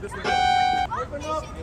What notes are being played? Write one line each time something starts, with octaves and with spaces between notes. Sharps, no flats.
F#5 G5